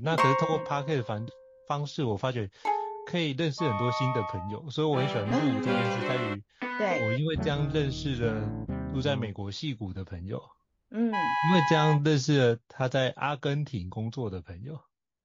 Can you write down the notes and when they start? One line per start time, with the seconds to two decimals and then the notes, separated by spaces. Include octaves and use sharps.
0.18 C5 A#5 C#6
2.65 G#4 A4
3.59 D#5 A5 C#6
4.93 E3 G3 D5
5.24 C4 G#4
5.65 G3 C#4 G4 B4 C5 F5
5.97 D4 F#4 C5 E5
6.63 B3
6.91 C5
7.36 E2 C#3 F#3 A3
7.51 D#1 D#3
8.22 A1 A2 D3
8.68 D#2 C3 G3
9.05 G#2
11.13 G#5 B5